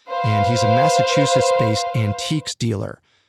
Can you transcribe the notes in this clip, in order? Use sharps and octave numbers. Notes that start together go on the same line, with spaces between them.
B4 C5 F5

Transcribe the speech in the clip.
and he's a Massachusetts based antiques dealer,